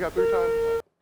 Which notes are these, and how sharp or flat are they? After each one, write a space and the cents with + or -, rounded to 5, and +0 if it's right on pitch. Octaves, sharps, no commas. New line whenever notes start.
A#4 -25